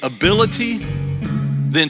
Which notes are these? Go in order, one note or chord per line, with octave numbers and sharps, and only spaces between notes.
D1 C#2 C#3 F#3
C#4
F#1 G2 D#3
C#3 E3 G#3 A3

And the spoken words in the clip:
ability then